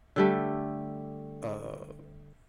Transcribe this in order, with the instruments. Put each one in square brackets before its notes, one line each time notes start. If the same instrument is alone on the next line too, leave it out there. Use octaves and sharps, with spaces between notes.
[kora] D3 G3 A3